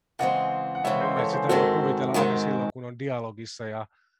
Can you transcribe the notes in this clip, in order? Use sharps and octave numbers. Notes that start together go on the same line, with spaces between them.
C#3 E3 G#3 C4 D#5 F#5
F#5
C#3 E3 G#3 C4 C#5 E5
C5 D#5
A4 C#5
G#4 C5
G#2 D#3 G#3 C4 F#4 A4
G#2 D#3 G#3 C4